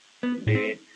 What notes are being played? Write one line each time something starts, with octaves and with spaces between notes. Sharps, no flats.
B3
A2
C4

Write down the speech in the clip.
de